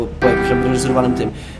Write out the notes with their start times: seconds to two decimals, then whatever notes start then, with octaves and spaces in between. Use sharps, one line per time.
0.22 C3 E3 G3 B3 G4
0.87 C3 E3 G3 B3